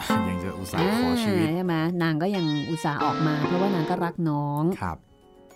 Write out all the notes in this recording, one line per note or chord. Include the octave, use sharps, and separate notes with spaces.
A3 C4 C5
G#4 A#4 B4 G5
A#4
D3 E3 A#3 C4 E6
F4 G#4 A#4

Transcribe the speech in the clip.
ยังจะอุตส่าห์ขอชีวิตาใช่ไหมนางก็ยังอุตส่าห์ออกมา เพราะว่านางก็รักน้องครับ